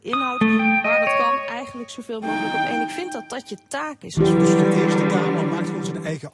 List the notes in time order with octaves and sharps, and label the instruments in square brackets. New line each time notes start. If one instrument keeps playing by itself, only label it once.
[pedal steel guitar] D#6
A3
G5
D#5
C#5
[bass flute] D#4 [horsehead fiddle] G5
[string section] D3 F#3 G3 [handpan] E3 G4